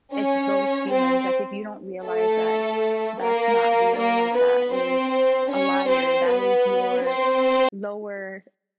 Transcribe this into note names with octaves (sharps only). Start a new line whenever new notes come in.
C#4 C#5
C4 C5
A3 A4
A#3 A#4
A#3 A#4
B3 B4
C4 C5
C#4 C#5
C4 C5
B3 B4
C4 C5